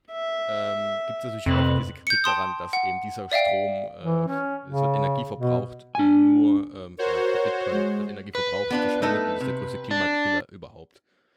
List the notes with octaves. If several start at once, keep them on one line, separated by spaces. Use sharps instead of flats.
E5
F2 C3 C4 B4
G6 C#7
G5 A5 C6 D#6
F#5
D5 E5 F5 G5
E3
C#4
C#3
B2
D4 G#5
F#4 A#4 C5 C#5
G#3
B4
B3 D4 F4
A3 D#4 A4
C3
D4